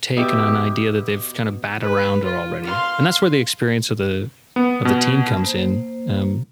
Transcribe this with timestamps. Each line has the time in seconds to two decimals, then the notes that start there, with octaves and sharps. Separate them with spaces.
0.16 B2 G4 E5 D6
1.82 B4
2.24 F4
2.64 F5 C6
4.56 B3
4.85 B2
5.44 A#3 C5